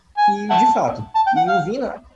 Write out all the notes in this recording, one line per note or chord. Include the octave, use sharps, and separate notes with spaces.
G#5
E5 F#5 A5
A5
G5
F#5
F5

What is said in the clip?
que de fato. E o Vina,